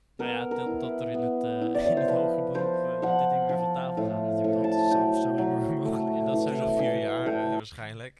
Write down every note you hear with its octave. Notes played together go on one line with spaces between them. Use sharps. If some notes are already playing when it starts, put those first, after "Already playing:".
B3 A#4
A#4
E4
B4
B3
E4
D5
C#5
C5
F3 B4
F3 C5
F3 F#5
F3
A2
A2
A5
G#5
F#3 G5
F#3
A3
E3
E3 G#5
A3 G5